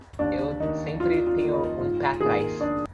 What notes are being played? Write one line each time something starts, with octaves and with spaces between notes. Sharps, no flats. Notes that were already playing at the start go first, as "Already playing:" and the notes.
D#2 D4
D#3 A#3 D#4
D#2 F4
F4
D#3 A#3
D#4
G#2 F4
D#3 A#3 G#4
D4